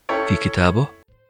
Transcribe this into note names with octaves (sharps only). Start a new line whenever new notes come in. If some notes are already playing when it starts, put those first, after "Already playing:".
C#4 E4 A4 C#5 G5